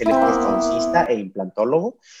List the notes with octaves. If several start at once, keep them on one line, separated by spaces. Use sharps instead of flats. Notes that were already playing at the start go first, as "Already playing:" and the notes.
E4
C4
B4
A#3
B3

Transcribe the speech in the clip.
Él es prostodoncista e implantólogo